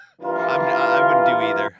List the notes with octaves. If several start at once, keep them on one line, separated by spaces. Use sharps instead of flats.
G2 E3 A#3 F4 A#4